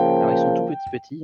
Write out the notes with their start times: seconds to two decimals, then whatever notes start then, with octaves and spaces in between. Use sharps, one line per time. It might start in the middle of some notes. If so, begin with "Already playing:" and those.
Already playing: C#3 F3 A#3 G5